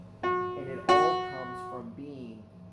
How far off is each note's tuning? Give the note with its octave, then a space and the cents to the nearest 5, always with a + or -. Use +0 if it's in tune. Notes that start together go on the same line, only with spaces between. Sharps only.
F#4 -35
F#4 -15